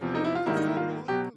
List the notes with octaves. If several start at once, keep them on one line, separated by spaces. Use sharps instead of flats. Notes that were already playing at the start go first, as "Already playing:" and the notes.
Already playing: E2 C3 F3
D#4
E4
F4
G#2 D#3 G3 A#3 E4
D#4
E4
F4
B2 F#3 G4